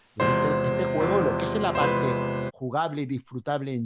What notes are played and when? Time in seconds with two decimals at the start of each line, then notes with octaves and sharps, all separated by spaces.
0.20 E2 C3 F3 G#3 C5
1.00 E2 C3 F3 G#3
1.75 C5
1.80 E2 C3 F3 G#3 B4